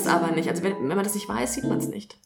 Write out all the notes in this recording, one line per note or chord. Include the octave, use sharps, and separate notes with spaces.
F3 G3 C4 E4 G4 B4
G#4 B5
A#1 A#3 G6
C#3 A#3 C4 D#4 E4 A4